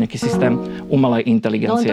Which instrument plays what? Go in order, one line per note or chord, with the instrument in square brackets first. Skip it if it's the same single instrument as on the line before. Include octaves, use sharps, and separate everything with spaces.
[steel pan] A#3
F#3
D#4